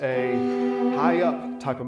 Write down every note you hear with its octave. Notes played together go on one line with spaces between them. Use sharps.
B3 G4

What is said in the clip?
a high up type of